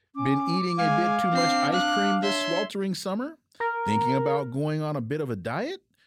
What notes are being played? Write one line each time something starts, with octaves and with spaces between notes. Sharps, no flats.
C#4 D6
G#3 F5 G#5
C4 D4 C7
F5 F#6
C#5 E5 C6
A#4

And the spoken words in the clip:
been eating a bit too much ice cream this sweltering summer? Thinking about going on a bit of a diet?